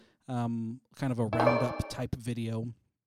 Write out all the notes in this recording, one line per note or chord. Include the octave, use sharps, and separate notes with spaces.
E4
D#4
D5